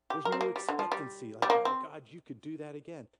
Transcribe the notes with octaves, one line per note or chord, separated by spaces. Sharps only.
G4
A#4
C4
A#3
G3
D3
F3
G3
G3
A#3
C4